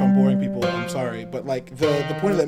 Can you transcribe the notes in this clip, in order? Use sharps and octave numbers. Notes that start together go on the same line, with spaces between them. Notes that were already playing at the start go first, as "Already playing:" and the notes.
Already playing: G3
F3
D#3